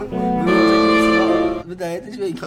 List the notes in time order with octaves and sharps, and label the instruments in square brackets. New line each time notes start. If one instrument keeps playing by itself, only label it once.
[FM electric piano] F#3 A3 [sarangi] B3
[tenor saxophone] A2 [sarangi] F3 [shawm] D5
[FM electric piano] F4 D#5